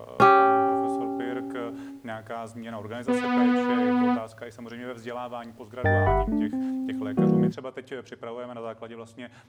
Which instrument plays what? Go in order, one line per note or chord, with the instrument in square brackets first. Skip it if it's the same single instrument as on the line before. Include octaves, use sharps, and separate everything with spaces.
[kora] C#4 G4
[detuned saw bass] B3
[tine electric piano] G2 A#4 D#5 G5 A6
G1 G4 E5 F#5 B5
A3 D4
C4
E3 G3 A#3 F#4